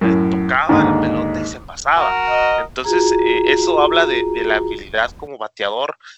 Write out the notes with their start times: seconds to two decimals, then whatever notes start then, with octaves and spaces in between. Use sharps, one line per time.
0.01 F#2 A2
0.69 D#2 G#2 D3
1.97 F#4 A#4
2.30 D#5
2.84 F4 F#4 G#4 A#5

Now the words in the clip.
tocaba la pelota y se envasaba. Entonces, eso habla de, la habilidad como bateador,